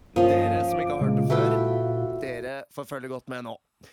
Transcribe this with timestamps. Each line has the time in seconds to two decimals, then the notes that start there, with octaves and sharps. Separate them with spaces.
0.16 G2 F3 A#3 C#4 D#6
0.68 D6
1.01 A#2 C#3 G#3 F4
1.30 E4 F#4 A4 B4 E5 G5